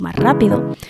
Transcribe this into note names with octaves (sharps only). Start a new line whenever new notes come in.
C#3 E3 G#3
B3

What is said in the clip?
más rápido,